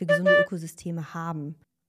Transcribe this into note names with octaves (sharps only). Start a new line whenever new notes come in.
D5
D5